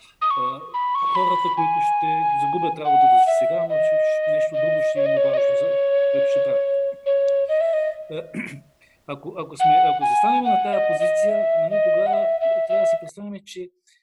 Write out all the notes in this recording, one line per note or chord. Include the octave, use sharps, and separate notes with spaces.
D#6
C#6
B5
C#6
B5
G#5
F#5
E5
D#5
D#5
C#5
D#5
C#5
D#5
C#5
C#5
D#5
E5
D#5
F#5
G#5
F#5
D#5
D#5
E5
D#5
F#5
E5
E5
E5